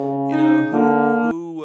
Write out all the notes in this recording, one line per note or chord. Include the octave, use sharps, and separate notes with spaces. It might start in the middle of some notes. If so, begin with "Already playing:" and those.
Already playing: C#3
D#4
D3 A#3